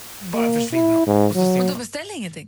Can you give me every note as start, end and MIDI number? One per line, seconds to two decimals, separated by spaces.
0.34 0.64 58
0.73 1.02 64
1.07 1.28 44
1.35 1.70 54